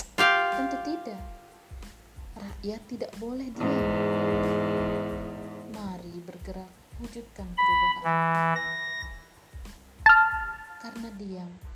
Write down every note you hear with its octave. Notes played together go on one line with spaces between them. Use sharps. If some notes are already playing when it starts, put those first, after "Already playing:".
F4 G4 F5 G5
E2 G#2
B5
E3
A#6
A5 F6